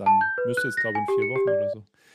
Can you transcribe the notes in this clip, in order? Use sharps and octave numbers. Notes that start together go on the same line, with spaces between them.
A5
G6
B4
F#6
A#6
G#5
G4
C#7
G4
D5